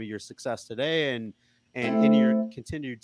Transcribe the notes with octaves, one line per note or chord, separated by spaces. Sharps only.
A3 C4 E4